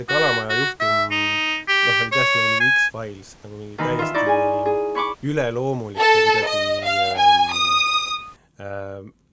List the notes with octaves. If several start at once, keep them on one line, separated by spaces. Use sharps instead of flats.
F#4
F#4
E5
D#4
G4
C#5
G#5
D#3 E3 D#4 B5
F4 E5
D#4 E4 D5 B5 C#6
G#4 G#5
G#4
C#5 B5 C#6 D6
A4
D#5
F5
G#5
D#6